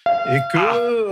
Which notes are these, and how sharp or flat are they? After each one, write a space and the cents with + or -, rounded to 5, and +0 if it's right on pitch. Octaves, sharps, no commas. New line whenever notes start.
F5 -30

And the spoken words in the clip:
Et que Ah.